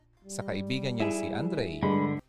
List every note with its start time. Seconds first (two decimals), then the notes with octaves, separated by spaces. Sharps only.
0.24 G3
1.00 E4 G#4
1.83 G2 D3 G#3 B5